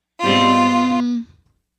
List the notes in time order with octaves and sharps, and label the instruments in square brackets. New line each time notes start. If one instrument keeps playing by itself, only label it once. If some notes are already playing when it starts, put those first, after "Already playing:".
[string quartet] G#2 G3 C4 F4